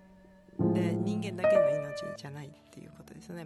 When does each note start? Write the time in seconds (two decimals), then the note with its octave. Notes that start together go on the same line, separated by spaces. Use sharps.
0.59 A2 F3 G#3
1.44 D#5
1.55 D5